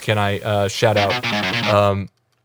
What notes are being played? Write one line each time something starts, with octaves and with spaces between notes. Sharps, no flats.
G#2
B2
A#2
G#2
F#2
A#2
G#2